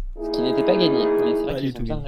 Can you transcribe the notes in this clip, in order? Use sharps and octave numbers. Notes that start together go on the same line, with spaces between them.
A#3 D#4 E4 G#4